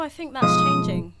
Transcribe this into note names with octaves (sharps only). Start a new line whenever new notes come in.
B1 F3 G#3 D#6